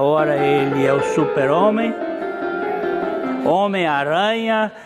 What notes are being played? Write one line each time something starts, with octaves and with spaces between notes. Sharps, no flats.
E4 F#4
F4 G4
F#4 G#4
A4 B4
A#4 C5
A4 B4
G#4 A#4
G4 A4
C#4 D#4
D#4 F4
E4 F#4
F4 G4
F4 G4
F#4 G#4
F4 G4
E4 F#4
C4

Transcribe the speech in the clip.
hora ele é o super-homem. Homem-Aranha.